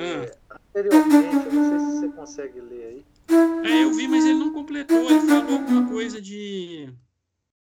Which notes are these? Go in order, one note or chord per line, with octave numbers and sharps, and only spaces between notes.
D#4
D4
C#4
D4
E4
D#4
D#4
E4
D#4
D4
C#4
B3